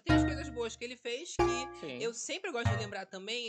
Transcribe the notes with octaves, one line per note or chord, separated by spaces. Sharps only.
D2 B2 D#4 F5 A#6
A#1 F4 G#5 D6
G2 A#2 A#6